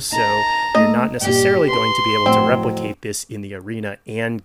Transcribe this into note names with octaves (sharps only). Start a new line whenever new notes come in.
D#4 A#4 A5 A#5
A3 A#3 D#5
G2 A#2 G4
B4 A5 C6
F2 A2 F#3 C4